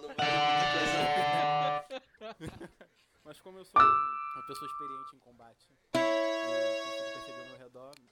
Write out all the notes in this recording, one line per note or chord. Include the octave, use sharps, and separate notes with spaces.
D5 F#5
D6 E6
E4 C#5